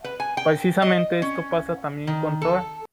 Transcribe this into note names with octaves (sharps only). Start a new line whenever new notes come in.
B4
G#5
G5
D#5
C#4
D#3
A4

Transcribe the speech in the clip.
precisamente esto pasa también con Thor.